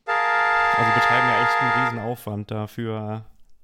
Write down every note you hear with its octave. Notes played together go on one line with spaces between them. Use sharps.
G#4 A#4 F5 A5